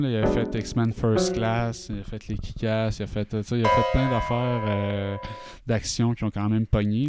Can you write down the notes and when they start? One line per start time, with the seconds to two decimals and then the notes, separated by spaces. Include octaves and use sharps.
0.23 F#3 G#3 B3 D4
1.15 F3 F#3
3.64 C5 C#5 D#5 F5 B5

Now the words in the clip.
là. Il a fait X-Men First Class, il a fait Les Kick-Ass, il a fait, il a fait plein d'affaires d'action qui ont quand même pogné.